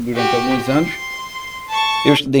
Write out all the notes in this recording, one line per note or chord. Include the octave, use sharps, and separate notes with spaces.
F#4 G4
C6
A5 C#6